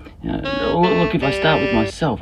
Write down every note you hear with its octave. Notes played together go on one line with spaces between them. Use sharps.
C#4
A3
G3